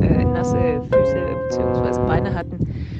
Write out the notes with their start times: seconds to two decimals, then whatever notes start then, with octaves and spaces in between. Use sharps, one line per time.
0.12 B3
0.92 C#3 C5
1.48 B2